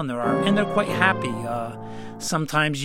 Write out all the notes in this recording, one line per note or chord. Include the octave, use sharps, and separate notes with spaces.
C#2 C3 E3 G3 C#5
C#5
A2 F#3 A3 C5